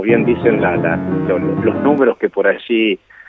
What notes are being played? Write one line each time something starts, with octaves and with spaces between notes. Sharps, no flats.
D#2 C#3 E3 G3
F2
C#3 E3 A3
F2
C#3 E3 A3
F#2
D#3 F#3
F#2
D#3 F#3
G2
E3 G#3 B3 D4